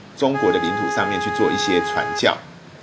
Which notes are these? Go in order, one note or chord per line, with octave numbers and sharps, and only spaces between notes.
G#4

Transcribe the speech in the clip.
中国的领土上面去做一些传教。